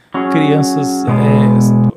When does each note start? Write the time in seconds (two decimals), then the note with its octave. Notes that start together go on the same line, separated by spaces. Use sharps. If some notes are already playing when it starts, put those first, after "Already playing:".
0.14 F#3 C#4 G#4
1.08 B2 G#3 B3